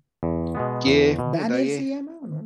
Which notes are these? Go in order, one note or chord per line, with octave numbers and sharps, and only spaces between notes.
E2
B2 G#3 B3
E2
B2